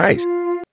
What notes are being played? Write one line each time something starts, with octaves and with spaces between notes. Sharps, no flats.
F4